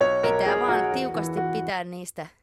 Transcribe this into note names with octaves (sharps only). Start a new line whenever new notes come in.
B1 C#5
B1 A#4
B1 G#4
B1 F#4
E2
E3
E3 F#4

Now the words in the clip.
pitää vaan tiukasti pitää niistä,